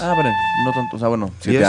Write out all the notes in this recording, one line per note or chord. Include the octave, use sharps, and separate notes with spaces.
A5